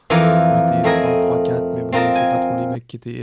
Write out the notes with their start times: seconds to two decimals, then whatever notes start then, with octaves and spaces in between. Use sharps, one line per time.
0.10 F2 E3 F3 F4 A#4 D5
0.84 A3 C4 A#4 D#5 G#5
1.92 C4 F4 A#4 D#5 A5
2.16 G#5